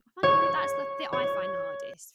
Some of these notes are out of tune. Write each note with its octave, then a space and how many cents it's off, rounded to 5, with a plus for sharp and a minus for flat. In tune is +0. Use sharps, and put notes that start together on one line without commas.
C#5 -5
C#5 +10